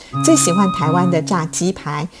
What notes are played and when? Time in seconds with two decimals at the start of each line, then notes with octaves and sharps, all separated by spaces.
0.13 C#3 D#6
0.83 C#3